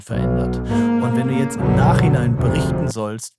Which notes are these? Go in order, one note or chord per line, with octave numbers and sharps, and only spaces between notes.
B1
G#2 A#3
C#3 A#3
G1 C2 B2 D3 F#3
F1 D2 G#2 C3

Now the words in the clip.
verändert. Und wenn du jetzt im Nachhinein berichten sollst,